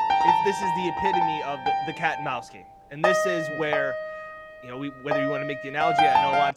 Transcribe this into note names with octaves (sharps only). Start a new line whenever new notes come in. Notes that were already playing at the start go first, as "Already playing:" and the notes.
Already playing: A5 A#5
G5
A#5
A5
A#5
A#5
A5
G5
A5
G5
D#5
D#5
D#5
F5
G5
A5
F5